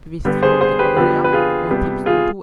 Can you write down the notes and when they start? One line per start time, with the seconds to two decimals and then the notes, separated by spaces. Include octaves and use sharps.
0.25 D3 G3 B3
0.43 G#4 C5
0.61 G#4 C5
0.79 G4 B4
0.96 D3 F3 B3 G4 B4
1.24 B4
1.33 F4 G#4
1.69 C3 G3 B3
2.06 F4 G#4